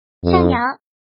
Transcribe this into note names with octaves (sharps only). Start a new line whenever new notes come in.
F2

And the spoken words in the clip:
向阳，